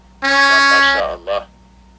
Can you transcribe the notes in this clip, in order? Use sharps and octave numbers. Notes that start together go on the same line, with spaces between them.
C#4